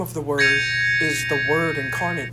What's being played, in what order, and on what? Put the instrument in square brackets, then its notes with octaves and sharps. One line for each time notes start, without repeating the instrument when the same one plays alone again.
[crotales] G6 G#6 A#6 C#7 D#7 F7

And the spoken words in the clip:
of the word is the word incarnate,